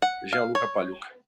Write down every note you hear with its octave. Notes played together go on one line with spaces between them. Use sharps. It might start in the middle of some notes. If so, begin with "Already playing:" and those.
F#5
F5
C#5